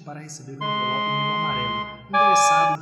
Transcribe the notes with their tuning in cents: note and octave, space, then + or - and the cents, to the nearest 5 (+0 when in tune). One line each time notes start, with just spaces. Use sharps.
G#3 +15 C6 +0
D5 -25 G#5 -5 D6 +0